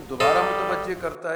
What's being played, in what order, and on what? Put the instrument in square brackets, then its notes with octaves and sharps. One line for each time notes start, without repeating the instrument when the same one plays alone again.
[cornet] G3 [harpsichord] A4 D#5 F5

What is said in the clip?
دوبارہ متوجہ کرتا